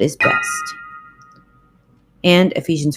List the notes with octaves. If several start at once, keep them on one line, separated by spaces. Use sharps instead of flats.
D#6 F6 A#6 B6 D#7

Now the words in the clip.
is best. And Ephesians